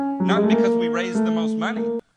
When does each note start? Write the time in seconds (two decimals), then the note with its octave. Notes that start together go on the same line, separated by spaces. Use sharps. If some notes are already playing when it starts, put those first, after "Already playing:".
Already playing: C#4
0.20 F#3
0.28 G3
0.36 G#3
0.44 A3
0.52 A#3
1.15 A3
1.76 A#3